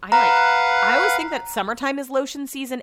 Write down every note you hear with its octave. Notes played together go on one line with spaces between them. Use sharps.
B4 F5 F#5 A#5